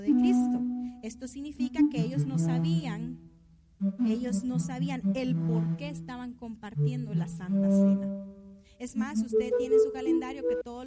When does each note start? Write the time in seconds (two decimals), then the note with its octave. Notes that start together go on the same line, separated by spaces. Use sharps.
0.07 D4
0.12 B3
1.59 B3
1.78 D4
1.96 E3
2.15 D3
2.33 E3
3.80 G3
3.99 B3
4.05 A3
4.30 G3
4.53 E3
4.78 E3
5.03 G3
5.27 E3
6.75 D3
7.11 E3
7.49 G3
8.96 A3
9.14 A3
9.33 A4
9.51 B4
9.70 A4
10.06 E4
10.43 B4